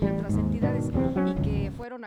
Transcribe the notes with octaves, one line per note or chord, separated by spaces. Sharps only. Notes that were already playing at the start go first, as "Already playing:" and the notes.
A1 G3
D#2 G#2
G#2 B2 D#3 D4
D1 E2 C3 C4
F#3 C#4
D1 G#1 C#2